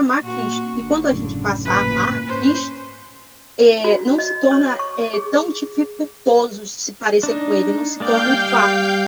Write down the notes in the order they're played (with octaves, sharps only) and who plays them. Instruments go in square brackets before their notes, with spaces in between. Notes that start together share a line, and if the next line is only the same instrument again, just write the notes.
[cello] A#2 F#4
[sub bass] G#1 [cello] D3
[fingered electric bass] F#2 A2 C#3
[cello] A#2 [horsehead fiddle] B4
[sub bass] G#2 [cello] C#4 [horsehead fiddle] C5
[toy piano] F#4
D#5
C#5
C#6
G#4
[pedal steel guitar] D4 D#4
[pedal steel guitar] G#3 A#3 D5 [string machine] F5 G5 G6
[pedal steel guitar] G3